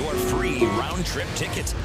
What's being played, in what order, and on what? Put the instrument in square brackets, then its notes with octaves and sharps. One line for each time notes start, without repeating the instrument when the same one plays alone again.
[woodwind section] A#3 C4 F#4
[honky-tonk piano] F4 [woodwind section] E5 A#5 C#6